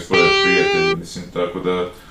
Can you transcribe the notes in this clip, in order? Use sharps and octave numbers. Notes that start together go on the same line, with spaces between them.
G4